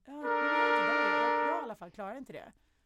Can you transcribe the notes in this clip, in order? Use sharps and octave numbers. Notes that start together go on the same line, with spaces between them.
D4 A4 A#4